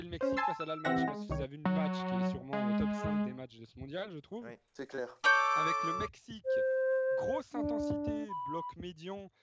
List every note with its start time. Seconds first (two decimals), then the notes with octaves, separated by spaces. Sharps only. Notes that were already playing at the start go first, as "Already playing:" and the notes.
0.21 C#4 C5
0.37 G#5 A5 C6 E6
0.60 E6
0.85 E3 C4 G4 E5 F#5 A#6
1.08 G#3
1.29 C2 D#3 C#5
1.65 F#3
2.53 G#3
5.24 A4 C#5 D6 G6
6.45 C5
7.54 D4
8.29 B5